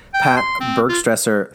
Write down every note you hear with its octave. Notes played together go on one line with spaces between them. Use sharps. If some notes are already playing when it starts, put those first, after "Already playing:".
G5
C6
C4
F4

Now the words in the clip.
Pat Bergstresser.